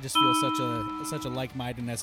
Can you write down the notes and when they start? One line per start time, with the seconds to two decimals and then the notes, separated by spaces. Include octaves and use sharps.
0.15 D#4 B5 E6 D#7 G7